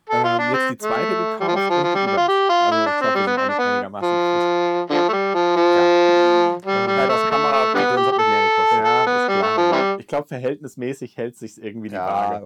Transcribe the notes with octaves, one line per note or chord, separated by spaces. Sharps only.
A4
F4
D4
C4
A3
G3
F3
G3
F3
F3
G3
G3
F4
G4
F4
E4
D4
C4
G3
B3
C4
D4
B3
F3
D3 F3
A3
G3
F3
F3
G3
G3
A3
A3
A3
D3 G3 B3
G4
G4
A4
A4
B3
G3
A3
F3
C3 E3 G3